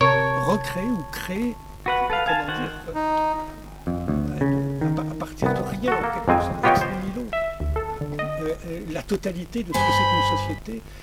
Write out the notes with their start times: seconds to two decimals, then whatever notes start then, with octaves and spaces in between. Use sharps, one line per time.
0.01 C3 A#4 C#5 A5 C#6 G#6
1.86 F#4 B4 F#5
2.10 A4 B4 F5
2.26 F5 G#5 A5
2.48 D#3 F#4 C5 F#5
2.95 D#4
3.87 F2
4.08 D2
4.41 C#3
4.81 D#3
5.42 C2 B3
5.88 F#4 A4
6.03 A#3
6.28 F2 G#3 C4 G#5
6.63 B3 F4 G4 C#5 D#5 G5
6.81 C5
7.33 E5
7.60 D2
7.76 A4
8.01 D3
8.19 D#5
9.74 G2 C5 G#5 B5